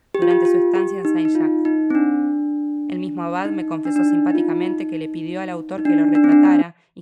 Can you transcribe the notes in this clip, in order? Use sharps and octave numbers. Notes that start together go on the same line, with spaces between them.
G4
F4
G4
F4
G4
D#4
D#4
F4
D#4
C4
D4
D#4
D4
D4
D#4
D#4
F4
D#4
D#4
D4
D4
C4
D4
D4